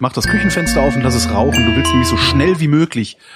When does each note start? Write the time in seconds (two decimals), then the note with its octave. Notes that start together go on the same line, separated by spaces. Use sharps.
0.24 B1 A#2 F3 C#5 G6 A6
0.66 A1 A#3
1.03 E2
1.52 E4 G#6 D7 F7
1.85 C6
2.22 F2 C3